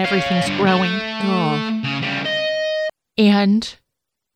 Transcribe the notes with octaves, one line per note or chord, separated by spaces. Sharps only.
C#5 F5
G2 D3
A3
C#3
C#3 G3
D#5